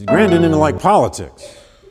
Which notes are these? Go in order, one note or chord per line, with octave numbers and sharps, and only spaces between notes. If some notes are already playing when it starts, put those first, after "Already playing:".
F#2 F#3 A3 E5
F#5